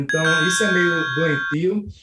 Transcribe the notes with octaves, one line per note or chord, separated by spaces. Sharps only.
G#6
C#6 F6 G6